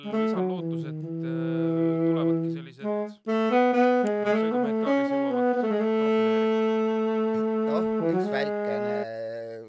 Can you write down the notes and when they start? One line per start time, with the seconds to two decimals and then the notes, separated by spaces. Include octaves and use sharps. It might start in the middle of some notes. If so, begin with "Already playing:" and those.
0.04 G#3
0.12 A3
0.35 F#3
0.58 E3
0.80 D#3
1.02 E3
2.83 G#3
3.27 A3
3.51 B3
3.73 B3
4.03 G#3
4.25 G#3
4.33 A3
4.52 B3
4.63 A3
4.86 C#4
5.08 C#4
5.30 B3
5.53 B3
5.62 A3
5.70 G#3
5.80 A3
8.00 E3
8.12 F#3
8.24 G#3